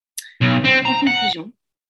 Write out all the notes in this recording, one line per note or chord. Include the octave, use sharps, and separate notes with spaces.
B1
C4
A#5
F#5